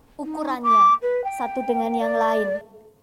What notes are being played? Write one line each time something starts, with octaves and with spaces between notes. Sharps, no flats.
D#4
D6
B4
G5
D5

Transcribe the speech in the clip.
ukurannya satu dengan yang lain.